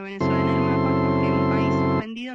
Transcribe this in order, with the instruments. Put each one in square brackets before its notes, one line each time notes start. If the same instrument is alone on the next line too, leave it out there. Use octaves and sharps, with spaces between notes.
[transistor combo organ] F#2 C#3 C4 E4 A4 C6